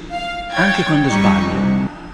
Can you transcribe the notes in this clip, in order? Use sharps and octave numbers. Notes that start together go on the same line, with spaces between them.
F5
C#5 G5 G#6 A6
G3 D#4 C#6
C2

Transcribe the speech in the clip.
anche quando sbaglio,